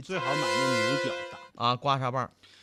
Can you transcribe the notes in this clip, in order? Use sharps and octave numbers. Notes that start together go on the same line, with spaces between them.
F4 B4 C5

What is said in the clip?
最好买那牛角的，啊，刮痧棒，